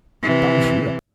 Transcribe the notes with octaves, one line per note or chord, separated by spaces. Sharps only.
C3 E3